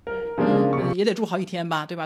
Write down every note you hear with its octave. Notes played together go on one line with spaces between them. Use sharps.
A#4
C#3 F3 G#3 A#3 D4
C3 C#6